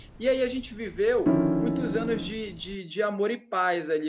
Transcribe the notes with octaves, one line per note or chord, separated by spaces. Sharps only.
D3 D#3 F3 C#4 E4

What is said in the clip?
E aí a gente viveu muitos anos de, de, de amor e paz ali.